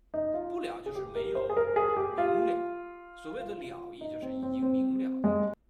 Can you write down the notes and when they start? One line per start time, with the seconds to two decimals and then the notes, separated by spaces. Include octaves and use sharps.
0.14 D#4
0.34 F4
0.86 G#4
0.95 G4
1.15 A#4
1.35 C5
1.50 G#4
1.57 A#4
1.76 G#4
1.97 G4
2.18 F4
3.40 F4
3.60 F4
4.01 D#4
4.22 C4
4.43 C4
4.62 C4
5.24 G#3